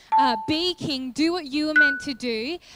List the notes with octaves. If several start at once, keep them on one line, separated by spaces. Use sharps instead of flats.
A5
F#6